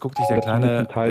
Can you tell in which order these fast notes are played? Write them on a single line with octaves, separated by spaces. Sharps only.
G#5 F#5 C#5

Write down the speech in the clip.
guckt dich der kleine Teil